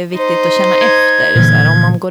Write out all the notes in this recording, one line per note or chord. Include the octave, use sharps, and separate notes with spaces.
D#4 C5
G#6
A#2 D3 E3